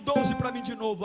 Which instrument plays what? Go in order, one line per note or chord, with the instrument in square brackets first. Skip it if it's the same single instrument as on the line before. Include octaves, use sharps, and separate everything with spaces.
[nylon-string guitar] C4